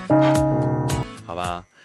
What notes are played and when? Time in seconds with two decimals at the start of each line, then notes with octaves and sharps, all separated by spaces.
0.10 C#3 D#4
0.51 E1